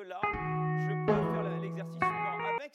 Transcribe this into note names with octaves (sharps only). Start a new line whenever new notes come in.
G#4
D#3 F#4
G#3
F#3
E3
F#4
G#4
A#4